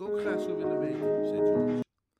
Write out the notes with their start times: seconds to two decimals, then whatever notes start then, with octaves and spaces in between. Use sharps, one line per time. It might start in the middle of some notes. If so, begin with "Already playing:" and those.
0.06 G#3
0.25 D#4 F#4
0.43 G#3
0.62 D#4 F#4
0.80 D#3
0.99 G#3 D#4 G#4
1.17 D#3
1.37 G#3 D#4 G#4
1.55 B2